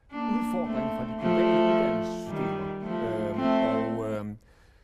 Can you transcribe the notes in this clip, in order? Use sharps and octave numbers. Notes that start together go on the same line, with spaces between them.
A#3 D4
A3 C4
F3 A3
D#3 G3
F3 A3
A3 C4